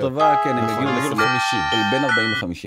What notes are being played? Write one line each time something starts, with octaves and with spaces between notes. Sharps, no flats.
G#4 E5 G#5 D#6
D4 F4 G#4 C#5
G5 A5 D6 F6 A#6
G7
E6 F#6 B6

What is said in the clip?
טובה כן הם נכון, הגיעו הם הגיעו לס- ל- 50. בין 40 ל-50